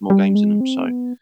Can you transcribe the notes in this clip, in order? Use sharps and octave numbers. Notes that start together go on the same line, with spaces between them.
G3
G#3
C4
B3